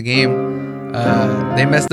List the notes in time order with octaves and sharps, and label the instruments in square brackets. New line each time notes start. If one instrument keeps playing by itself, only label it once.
[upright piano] C#3 G#3 C4 G4
C3 D#3 G#3 C4
F4
C#4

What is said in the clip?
game. Uh, they messed